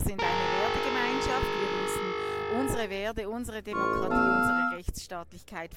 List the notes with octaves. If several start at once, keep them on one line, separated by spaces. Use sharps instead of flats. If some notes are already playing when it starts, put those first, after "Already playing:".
G#4 A#4
A1 F4 C#6
B3 F5 A5 E6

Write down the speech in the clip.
sind eine Wertegemeinschaft. Wir müssen unsere Werte, unsere Demokratie, unsere Rechtsstaatlichkeit